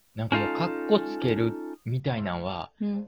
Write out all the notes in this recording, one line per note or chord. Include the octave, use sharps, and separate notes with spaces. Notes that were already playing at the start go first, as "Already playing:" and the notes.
C#4 D#4 F4 A4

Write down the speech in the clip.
なんかもうカッコつけるみたいなんは、うん。